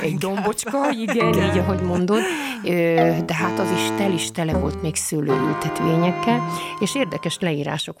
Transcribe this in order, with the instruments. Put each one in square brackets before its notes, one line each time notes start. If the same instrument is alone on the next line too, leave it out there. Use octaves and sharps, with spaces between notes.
[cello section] F#2 C#3 D#4 [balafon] E3 F4 D6
[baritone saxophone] E2 [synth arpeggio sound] D#5 F5
[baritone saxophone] A2
[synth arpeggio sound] E2 F#3 [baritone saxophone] G3
[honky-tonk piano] G#2 D#3 G4 [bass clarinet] F4 [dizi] C6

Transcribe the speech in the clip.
egy dombocska igen, így ahogy mondod, de hát az is tel is tele volt még szőlőültetvényekkel, uh-huh. és érdekes leírások